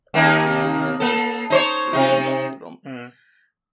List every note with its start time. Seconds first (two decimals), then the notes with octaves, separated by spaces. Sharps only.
0.14 D#2 A#3 D#4
1.00 A#3 A4
1.50 D#4 C5 C#5
1.93 C3 D#4